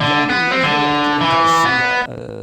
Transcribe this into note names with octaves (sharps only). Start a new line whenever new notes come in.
D3
B3
C4
D3
E3
B3